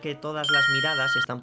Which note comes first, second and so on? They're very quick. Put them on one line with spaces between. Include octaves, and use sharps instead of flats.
G7 F6 A#6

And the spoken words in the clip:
que todas las miradas están